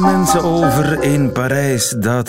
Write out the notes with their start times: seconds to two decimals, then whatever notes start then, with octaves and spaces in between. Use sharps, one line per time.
0.02 C#4 D#5 G5 A5 B5 D6
0.28 F4 D#5 G5 G#5 D#6
0.62 C#4 D#4 C#5 D5 G#5 D#6
0.96 D#4 F#4 B4 C5
1.50 C#5
1.73 B4